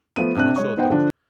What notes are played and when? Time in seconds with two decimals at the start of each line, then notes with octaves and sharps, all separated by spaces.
0.16 F3 A3 B3 D#7
0.37 C3 D4 F#6
0.56 G#3 C#5 C#6
0.77 B3 D#4 C5 F#5 G5
0.90 D3 F3 D4